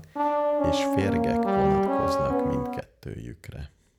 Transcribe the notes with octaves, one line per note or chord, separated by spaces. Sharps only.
D4
C#4
A#3
G3
C#4
B3